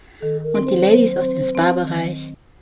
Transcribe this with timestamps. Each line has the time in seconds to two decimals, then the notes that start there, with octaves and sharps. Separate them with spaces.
0.22 D#3 A4
0.44 A#4
0.55 C4
0.66 C5
0.88 F#3
1.22 C4
1.55 C4
1.87 D#3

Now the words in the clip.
Und die Ladies aus dem Spa-Bereich